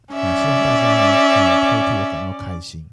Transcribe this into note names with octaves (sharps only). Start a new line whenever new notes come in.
C#4 D5 E5